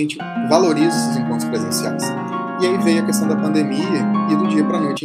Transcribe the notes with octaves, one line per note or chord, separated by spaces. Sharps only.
F3 F#5
A#3
F4
C#4
D#3 G#5
A#3
D#3
D#4
D#3
F#3
F4
C#4
C3 A#5
F#3
F4 C#6
C#4
A#2
G#3
F4
C#4
C3
F3
D#4
C4
F3 A#5 C6
G#3
F3 C#6
D#4
F#3 C#6
C4
F#3